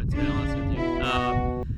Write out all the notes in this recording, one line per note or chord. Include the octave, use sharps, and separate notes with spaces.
C#3 D4
B2 E4
F#4